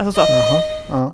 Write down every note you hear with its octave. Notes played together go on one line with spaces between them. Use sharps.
D#5